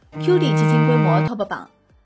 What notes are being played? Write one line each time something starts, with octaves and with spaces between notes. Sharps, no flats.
D#3